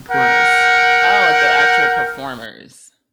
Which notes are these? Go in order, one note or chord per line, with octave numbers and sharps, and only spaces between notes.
A#4 F#5 G5